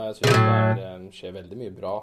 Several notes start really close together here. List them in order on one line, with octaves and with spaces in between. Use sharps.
C#3 F3 F#3 A2